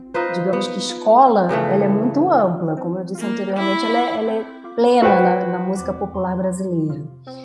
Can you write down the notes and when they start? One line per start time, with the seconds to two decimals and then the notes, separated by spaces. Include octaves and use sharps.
0.14 D#4 F4 B4 C5
0.53 B3
1.49 G2 C#3 E3 A3
3.19 A#3
3.57 E4
5.02 F#4 B4 C5 F#5 G5